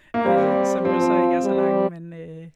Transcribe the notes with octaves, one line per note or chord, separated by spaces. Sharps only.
A#3
G3 C4
F3 C4
G3